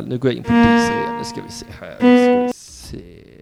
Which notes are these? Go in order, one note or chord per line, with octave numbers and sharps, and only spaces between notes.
A#3
B3